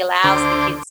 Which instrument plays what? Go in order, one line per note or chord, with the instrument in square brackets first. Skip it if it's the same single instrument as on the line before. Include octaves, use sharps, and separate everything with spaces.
[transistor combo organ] D2 D3 C5 D6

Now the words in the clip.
allows the kids